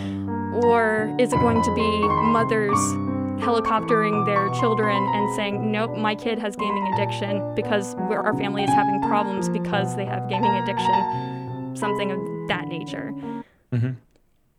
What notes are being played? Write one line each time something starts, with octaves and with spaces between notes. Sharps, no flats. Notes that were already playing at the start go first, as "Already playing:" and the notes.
Already playing: G2
A#3
F#3 A#5
D3
F2 B5
B5
G#3
C6
D#3 C#6
C6
B5
C6
C3
D6
G2 C#6
C4
A3 D6
C#6
E3
D6
B2 D6
C#6
B2
C6
C4 C6
B5
A#5
G#3 B5
B2
D4
B3
G3 C6
B5
A#5
A#2 A5
D4
B3
F#3
C#3
G5
C#3 G#5
A#3 A5
F3
B2
B2
A5
A#3 A#5
F#3 A5
A#5
A5
C3
C3
G#3 B5
E3
D3
C#4
A#3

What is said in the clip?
or is it going to be mothers helicoptering their children and saying, nope, my kid has gaming addiction because our family is having problems because they have gaming addiction something of that nature. Mm-hmm.